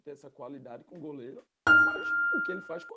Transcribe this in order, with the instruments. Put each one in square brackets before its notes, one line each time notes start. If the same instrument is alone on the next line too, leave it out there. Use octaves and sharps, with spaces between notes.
[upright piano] F6